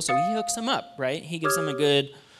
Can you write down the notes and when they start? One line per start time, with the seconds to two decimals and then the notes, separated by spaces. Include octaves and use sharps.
0.09 F5 D#6 A6 C#7
1.44 G4 C#5 D6 D#6 F6 G#6